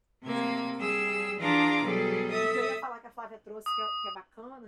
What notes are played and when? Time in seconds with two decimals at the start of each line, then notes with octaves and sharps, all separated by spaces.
0.23 C3 A3 A#3 G#6
0.77 G3 G#4 E6
1.39 E3 D4 F4 G#4 A#5 D6
1.83 B2 F#3 G3 G#4 A4
2.30 A4 E5 D#6
3.66 D#6